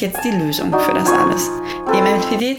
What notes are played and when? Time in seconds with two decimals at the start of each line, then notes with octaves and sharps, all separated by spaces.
0.15 G#5 A5
0.72 D4 D#4 F#4
1.05 F3 G#5 C#6
1.86 C4 A4 B4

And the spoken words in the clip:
jetzt die Lösung für das alles? Die MLPD